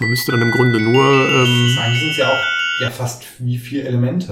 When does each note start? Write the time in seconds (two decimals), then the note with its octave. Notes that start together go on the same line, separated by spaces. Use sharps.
0.02 B6
0.30 F#6
0.79 C#7
0.94 F7
1.13 E7
1.29 F7
1.45 G7
1.66 F#7
1.95 C#7
2.21 F6
2.43 F#6
2.59 F7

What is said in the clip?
Man müsste dann im Grunde nur. Ähm, ist, eigentlich sind es ja auch ja fast wie vier Elemente.